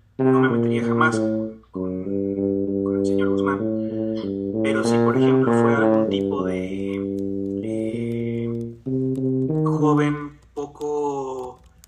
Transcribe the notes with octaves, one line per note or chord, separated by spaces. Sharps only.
C3
A#2
A#2
A2
F#2
G2
G2
G2
A2
A2
G2
A2
A#2
C3
A#2
A2
G2
F#2
G2
A2
A#2
C3
C3
D#3
D3